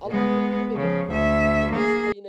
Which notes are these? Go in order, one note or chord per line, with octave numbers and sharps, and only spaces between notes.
G#3 B3
C#3 F3
D2 E5
A#3 G#4